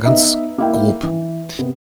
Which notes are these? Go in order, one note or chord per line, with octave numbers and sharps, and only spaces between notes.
B3 D#4 E5
A#3 E4 G5
E3
C3 B3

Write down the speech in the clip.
ganz grob.